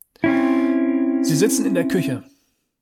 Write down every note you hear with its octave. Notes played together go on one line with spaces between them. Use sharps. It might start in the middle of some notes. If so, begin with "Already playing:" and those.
C4 C#4 E4